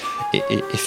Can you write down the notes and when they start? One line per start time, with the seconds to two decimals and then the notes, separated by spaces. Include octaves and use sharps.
0.03 D6
0.18 G#5
0.38 C#5
0.59 G4